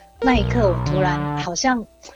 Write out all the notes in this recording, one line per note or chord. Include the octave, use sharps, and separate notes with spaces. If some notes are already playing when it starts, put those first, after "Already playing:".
A#4
B1
D3